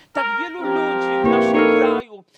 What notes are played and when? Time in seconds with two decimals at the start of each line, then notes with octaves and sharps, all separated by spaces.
0.16 A#4
0.61 F3 C4 G4 A#4
1.24 A#3 E4 B4 C#5
1.54 D#4 A4 A#4 C#5